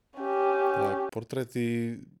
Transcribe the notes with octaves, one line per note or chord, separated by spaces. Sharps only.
C#4 G4